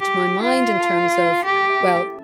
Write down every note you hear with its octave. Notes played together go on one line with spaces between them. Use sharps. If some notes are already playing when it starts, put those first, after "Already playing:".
Already playing: G4
F4
G4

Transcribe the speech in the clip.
to my mind in terms of, well,